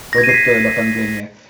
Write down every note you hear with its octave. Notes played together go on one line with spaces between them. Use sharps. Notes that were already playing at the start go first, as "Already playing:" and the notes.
A#6
G#6
D#7
C7
B6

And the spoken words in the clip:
producto de la pandemia.